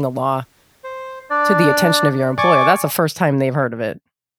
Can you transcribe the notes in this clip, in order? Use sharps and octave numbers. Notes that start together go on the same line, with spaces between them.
C5
D4 D5
D5 G#5 C#6 D6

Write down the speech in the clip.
the law to the attention of your employer, that's the first time they've heard of it.